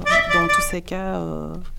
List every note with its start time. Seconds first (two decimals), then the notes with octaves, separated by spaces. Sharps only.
0.06 D5
0.12 E5
0.30 D5
0.48 D5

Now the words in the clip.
dans tous ces cas euh,